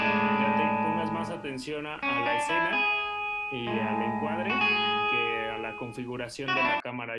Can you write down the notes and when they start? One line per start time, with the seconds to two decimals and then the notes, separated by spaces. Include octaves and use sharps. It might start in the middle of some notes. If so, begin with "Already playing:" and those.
Already playing: A2 G#3 D4
2.03 C#4
2.26 D4
2.49 E4
2.73 G#4
3.67 A2 G#3
4.50 F#4
4.61 G#4
6.48 F#4
6.57 E4
6.65 D4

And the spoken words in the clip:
ya te pongas más atención a, la escena y al encuadre que a la configuración de la cámara.